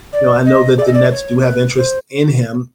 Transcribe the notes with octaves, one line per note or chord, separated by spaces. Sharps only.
D5
D#5
D5
D#5
D5
C#5
B4
C5